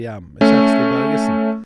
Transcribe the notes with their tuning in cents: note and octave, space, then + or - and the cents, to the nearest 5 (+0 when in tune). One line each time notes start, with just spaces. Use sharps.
A3 +0 C#4 +0